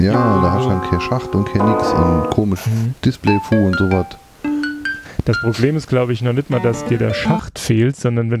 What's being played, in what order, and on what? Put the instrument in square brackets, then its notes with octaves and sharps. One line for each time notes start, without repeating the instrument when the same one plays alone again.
[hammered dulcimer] C4 F#4 G#4 D6
C4
D3 F3 G#3 B3
D#3 A#3 B3
[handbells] A5
C#5
F6
G5
D4
F#6
G6
F6
[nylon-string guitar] F#3
D3
B3
D5
A3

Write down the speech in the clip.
ja, gibt? Ja, da hast du dann kein Schacht und kein nix und komisch mhm. Display-Fu und sowas. Das Problem ist, glaube ich, noch nicht mal, dass dir der Schacht fehlt, sondern wenn